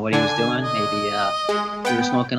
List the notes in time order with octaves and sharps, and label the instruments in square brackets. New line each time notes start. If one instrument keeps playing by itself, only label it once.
[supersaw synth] D3 D4 [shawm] G#5
[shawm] D#5
[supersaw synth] G#3
B3 G5